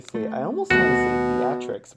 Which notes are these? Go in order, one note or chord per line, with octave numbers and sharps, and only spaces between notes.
A3
D#2 B2 G3 A3 F#4